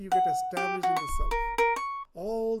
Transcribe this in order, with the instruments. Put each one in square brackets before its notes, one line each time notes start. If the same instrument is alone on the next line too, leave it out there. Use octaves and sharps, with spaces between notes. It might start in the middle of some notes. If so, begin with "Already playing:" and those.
[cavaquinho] F#5
G4
F#4
C#6
A#4
A#4
C#6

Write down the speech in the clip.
you get established in the self, all